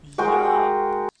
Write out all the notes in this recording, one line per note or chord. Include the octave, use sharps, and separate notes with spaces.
G#3 F#4 A#4 G5